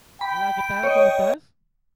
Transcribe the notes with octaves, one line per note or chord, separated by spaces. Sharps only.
G5 B5
C#5 D#5